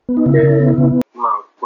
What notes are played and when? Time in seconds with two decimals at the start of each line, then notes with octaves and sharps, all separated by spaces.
0.09 B3
0.17 D#4
0.26 C#3 E4
0.43 C#3
0.60 B3
0.78 C#3